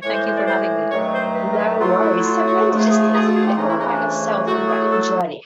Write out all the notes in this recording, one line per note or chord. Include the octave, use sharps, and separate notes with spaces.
A2 E3 G#3 C#5
C5
C5
D5
C5
G2 D#3 F#3 A3 C#5
C5
B4
A#4
B4
A2 F#3 A3 F4
E4
E4
F4
F#4
G#2 F3 A3
G#4
G#4
G#4
G#4
A4
G#4
G4
F2 C#3 E3 A3 D#4
E4
D#4
D4
A2 F#3 A3 F#4
G#4
A4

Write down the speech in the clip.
Thank you for having me. No worries. So, Brenda, just tell us a little bit more about yourself and about your journey.